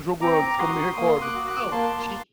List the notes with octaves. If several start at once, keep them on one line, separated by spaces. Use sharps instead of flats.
C4 A#5 D6
F#4 C6 D#6
A#3 C6 D#6
D6 F#6
F#4
D6 F#6
A#3 A5 C6
C6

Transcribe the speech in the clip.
jogo antes, que eu não me recordo? Não,